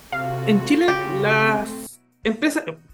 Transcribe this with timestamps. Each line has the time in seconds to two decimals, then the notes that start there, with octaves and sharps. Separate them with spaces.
0.12 C3 F4 F#4 A4 F5
0.88 C#3 G4
1.38 A3 C4